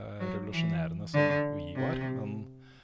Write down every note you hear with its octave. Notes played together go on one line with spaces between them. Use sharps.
F#3
E3
D3
C3